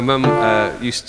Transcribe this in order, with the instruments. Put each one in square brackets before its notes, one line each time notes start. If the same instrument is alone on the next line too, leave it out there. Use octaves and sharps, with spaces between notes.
[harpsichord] D3 [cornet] D4 [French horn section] F4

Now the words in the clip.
mum uh, used